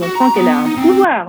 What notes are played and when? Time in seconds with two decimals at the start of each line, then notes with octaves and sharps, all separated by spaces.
0.03 F#4
0.15 A#5
0.36 B3
0.65 D#4
0.77 C4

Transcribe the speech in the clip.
On sent qu'elle a un pouvoir.